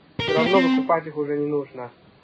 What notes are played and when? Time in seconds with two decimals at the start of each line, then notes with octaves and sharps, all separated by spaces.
0.20 A#4
0.29 G4
0.37 A#3
0.46 G4
0.55 C4